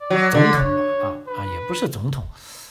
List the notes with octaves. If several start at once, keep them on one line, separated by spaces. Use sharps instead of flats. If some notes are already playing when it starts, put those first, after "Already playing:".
Already playing: D5
F#3
D3
C#5
B4